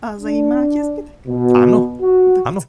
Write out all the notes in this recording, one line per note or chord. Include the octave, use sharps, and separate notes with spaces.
D4
B2
F#4